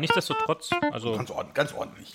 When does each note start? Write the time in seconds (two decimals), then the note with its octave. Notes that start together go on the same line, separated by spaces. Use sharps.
0.10 A#4
0.31 A4
0.72 F4
0.82 D4